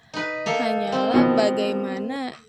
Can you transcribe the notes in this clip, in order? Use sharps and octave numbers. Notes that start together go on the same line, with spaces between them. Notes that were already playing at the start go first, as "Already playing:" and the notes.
D#4 B4
A#3 A4
C4
B2 D#3 F3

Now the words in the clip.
hanyalah bagaimana